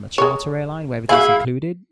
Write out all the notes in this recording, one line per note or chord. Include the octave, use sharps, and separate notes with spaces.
G#4 A#4 C#5
F#3 A#3 E4 G#4 F5 G#5